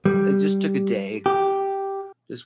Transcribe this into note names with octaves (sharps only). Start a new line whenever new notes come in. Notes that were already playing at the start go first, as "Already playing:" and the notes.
G3
G4